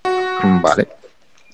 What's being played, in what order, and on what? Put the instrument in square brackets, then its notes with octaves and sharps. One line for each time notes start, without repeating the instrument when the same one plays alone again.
[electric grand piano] F#4